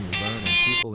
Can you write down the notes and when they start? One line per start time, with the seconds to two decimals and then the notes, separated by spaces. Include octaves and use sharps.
0.15 G4
0.47 F4